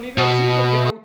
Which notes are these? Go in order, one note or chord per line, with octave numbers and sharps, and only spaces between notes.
B2